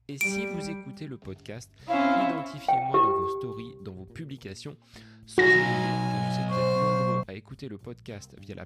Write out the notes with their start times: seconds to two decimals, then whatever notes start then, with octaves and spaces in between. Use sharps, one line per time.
0.21 G3 D7
1.89 C4 C#4 E4 F5
2.69 G5
2.94 G4
5.38 B1 D#4 F#4 G#5 A#6
6.50 C5 C#6